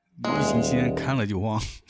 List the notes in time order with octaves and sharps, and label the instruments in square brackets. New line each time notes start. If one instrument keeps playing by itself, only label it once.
[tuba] D#1 [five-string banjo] G#3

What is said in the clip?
疫情期间看了就忘。